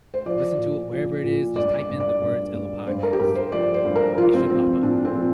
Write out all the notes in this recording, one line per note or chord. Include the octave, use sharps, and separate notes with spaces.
C5
F3 D5
A#2
F3
A#2
G2 D5
D5
G2
D5
G2
G2
G2 C5
A#4
G4
G2 A#4
C5
F3 D5
C5
G2
A#4
F3 F4
C4
F3 C4
A#2 D4
C4
F3